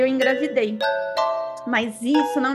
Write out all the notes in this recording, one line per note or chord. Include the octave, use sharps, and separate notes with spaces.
B4 C#5 A6 B6 F7 F#7
C#5 E5 A5 F#6 G6
D#5 E5 A5 C6 D6
B4 G#5 A#5 G#6